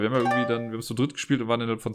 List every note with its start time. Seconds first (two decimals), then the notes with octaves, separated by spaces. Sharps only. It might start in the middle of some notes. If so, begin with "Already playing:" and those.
0.14 C5
0.20 C#5
0.25 G5
0.31 D5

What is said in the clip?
Wir haben ja irgendwie dann, wir haben es zu dritt gespielt und waren innerhalb von